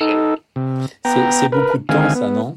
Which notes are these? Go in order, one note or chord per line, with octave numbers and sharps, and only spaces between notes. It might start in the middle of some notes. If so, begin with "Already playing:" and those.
D#4 A4
C3
B3 G5 A#5
A#4 B4
D3 D#3 G#3 C4 F5 G#5
B3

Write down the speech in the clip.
chaîne. C'est beaucoup de temps, ça, non?